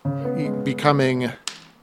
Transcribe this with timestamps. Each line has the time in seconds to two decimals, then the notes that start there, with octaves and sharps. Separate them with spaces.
0.05 C#3
0.24 B3
0.45 G#3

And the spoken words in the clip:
becoming